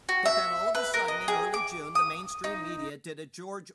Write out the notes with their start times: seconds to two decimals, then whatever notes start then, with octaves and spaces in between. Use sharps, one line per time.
0.09 F#4
0.26 E5
0.75 B4
0.94 A#4
1.08 D#5
1.28 G#4
1.54 D6
1.95 D#6
2.44 D#4